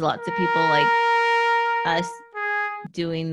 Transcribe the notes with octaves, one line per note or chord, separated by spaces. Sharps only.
A#4
G#4